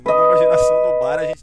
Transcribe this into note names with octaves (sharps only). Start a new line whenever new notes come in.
B4 D#5